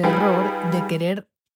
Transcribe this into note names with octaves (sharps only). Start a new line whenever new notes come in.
G3 D#4 F4 G#4 B4 G5